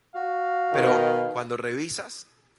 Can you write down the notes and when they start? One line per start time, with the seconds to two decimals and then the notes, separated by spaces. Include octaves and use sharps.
0.15 F#4 F5
0.72 B2 D#3